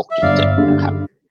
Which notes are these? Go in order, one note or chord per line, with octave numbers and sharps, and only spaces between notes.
E5
G1 D5 F5
G2 D3